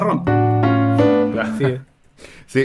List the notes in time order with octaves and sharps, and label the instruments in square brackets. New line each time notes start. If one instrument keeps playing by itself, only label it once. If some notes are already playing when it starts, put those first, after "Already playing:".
Already playing: [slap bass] C#3 F3
[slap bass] A2 [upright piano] D4 F#4
[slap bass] A3 [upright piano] C#4 F4
[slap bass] A3 [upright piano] B3 D4
[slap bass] A3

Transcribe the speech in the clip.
rompe. Claro. Sí,